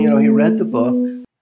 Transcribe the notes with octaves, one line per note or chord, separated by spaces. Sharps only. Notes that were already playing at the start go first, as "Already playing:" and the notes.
Already playing: A3
B3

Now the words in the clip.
You know, he read the book